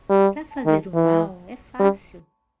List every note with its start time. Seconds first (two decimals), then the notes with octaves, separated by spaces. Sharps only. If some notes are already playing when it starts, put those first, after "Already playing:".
0.09 G3
0.66 D#3
0.94 E3
1.79 G3